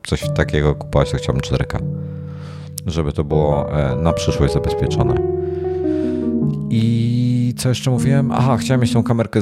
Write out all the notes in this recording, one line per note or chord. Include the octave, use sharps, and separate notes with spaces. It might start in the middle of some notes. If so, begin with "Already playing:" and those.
F#2 D3 D5
B4
F#2 D3
F2 D#3 B4
D5
B4
D5
B4
G#4
G#4
F2 D#3 F#4
F4
F#4
F#4
D#4
B3
A#3
D2 D3 G#3
F#2 D#3 A#3
B3